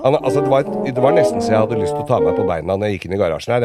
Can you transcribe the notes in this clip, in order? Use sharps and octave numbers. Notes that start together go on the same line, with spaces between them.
D#3 D4 G4
A#2 D3 F#3 G#3
B3 D4 E4 G#4 D#5
G#2 A#3
D3 A4
C4 C#4 A#4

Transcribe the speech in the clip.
Han, altså det, var et, det var nesten så jeg hadde lyst til å ta meg på beina når jeg gikk inn i garasjen her.